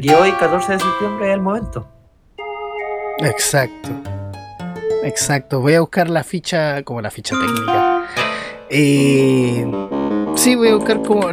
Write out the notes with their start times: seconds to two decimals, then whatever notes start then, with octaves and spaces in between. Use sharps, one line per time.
0.08 F4 G4 C#5 G5
0.79 E4 C5 D6
2.38 G#4 F5 A#5
2.79 D#5 F5 F#5
3.61 D#4
3.84 C#3
4.05 G2
4.33 G#5
4.59 F3
4.76 A4
4.90 E5
5.21 C3
7.32 C4 D#6 F6 D7
7.47 A#3
7.68 F4 F#5 G5
8.17 A3 B4 C5 D5 D#5 G#5
8.96 E2
9.18 C2
9.55 C#2
9.72 G2
9.91 C#2
10.10 G#2
10.26 D#2
10.65 C#2
10.79 A1
11.11 F#1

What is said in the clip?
que hoy, 14 de septiembre, es el momento. Exacto. Exacto. Voy a buscar la ficha, como la ficha técnica. Eh, sí, voy a buscar como